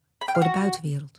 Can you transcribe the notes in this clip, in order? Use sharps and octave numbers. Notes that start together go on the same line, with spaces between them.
B5
G5
F5
F#4